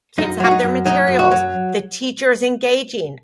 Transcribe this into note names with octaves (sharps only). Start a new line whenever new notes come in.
F#2 D#4
F#3 F#4
D#4
F#2
F#3 D#4
F#2
F#4
F#3